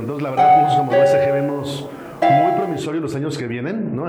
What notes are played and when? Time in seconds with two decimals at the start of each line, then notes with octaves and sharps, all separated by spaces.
0.37 G#4 F#5 G5
0.90 F#4 G4 C#5
2.22 E4 E5 F5 G5